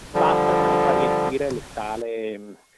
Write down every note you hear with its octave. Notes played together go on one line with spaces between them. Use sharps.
D3 F3 G3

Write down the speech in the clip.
bastano ecco, a riempire le sale.